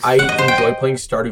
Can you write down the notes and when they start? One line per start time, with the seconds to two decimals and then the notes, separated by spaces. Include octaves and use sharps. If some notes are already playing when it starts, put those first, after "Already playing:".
0.19 F#5
0.29 D#5
0.38 C5
0.48 G5
0.58 D#5